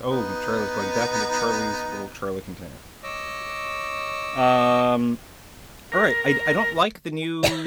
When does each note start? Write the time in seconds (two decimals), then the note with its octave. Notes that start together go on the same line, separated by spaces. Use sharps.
0.09 B3 D#4
3.03 C#5 D#5 D6 E6
5.92 A#4